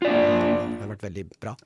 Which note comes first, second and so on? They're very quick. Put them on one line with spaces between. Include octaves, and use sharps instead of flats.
F4 D5 D4 A#3